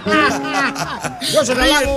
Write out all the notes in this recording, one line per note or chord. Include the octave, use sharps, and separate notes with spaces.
G#3
D#4
G#4
C#4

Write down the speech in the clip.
Yo se la lavo.